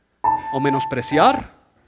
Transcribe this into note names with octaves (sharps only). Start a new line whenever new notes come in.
A5
G5